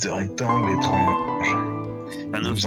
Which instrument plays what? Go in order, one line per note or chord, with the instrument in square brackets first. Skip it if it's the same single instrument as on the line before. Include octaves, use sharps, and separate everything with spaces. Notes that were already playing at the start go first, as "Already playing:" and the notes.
[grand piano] E3
B3
D4 C6
C3 B5
A5
E3 A5
B3 C6
D4 B5
A2 D6
E3
B3
D4
A2